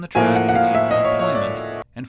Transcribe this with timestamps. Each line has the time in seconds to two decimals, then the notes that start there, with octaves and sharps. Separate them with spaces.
0.15 A2 F3 A#3 G#5
0.35 F#5
0.49 F#5
0.55 F5
0.75 E5
0.91 D#5
1.05 C#5
1.19 C#5
1.35 D5